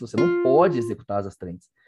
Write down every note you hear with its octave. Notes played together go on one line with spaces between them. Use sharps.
F4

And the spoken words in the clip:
Você não pode executar as astrentes,